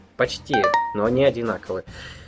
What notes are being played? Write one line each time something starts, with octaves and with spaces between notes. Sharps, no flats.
G5
D5
A#5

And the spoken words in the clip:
Почти, но не одинаковы.